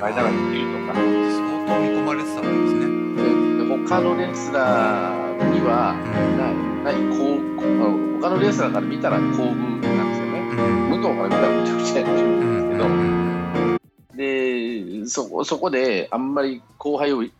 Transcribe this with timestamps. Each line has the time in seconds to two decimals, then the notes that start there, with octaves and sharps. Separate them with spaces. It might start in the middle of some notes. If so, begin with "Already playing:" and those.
Already playing: G2 F3
0.19 G2 F3 A#3
0.94 G#3 D#4 G#4 C5
1.67 G#3 D#4 G#4 C5
2.42 F3 A#3 D#4
3.16 F3 A#3 D#4
3.90 A#2 G#3 C4
4.64 A#2 G#3 C4
5.39 F2 D#3 G#3 C4
6.13 F2 D#3 G#3 C4
6.87 G3 C4 D#4
7.60 G3 C4 D#4
8.35 C3 D#3 A#3
9.09 C3 D#3 A#3
9.83 A#2 G3 A#3
10.58 A#2 G3 A#3
11.31 F3 A#3 F4 G#4 D#5
12.05 F3 A#3 F4 G#4 D#5
12.79 F2 D3 F3 A#3
13.54 D3 F3 A#3